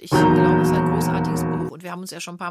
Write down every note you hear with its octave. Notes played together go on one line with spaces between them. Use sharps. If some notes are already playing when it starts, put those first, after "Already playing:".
E1 D#2 A#2 F#3 A#5 G6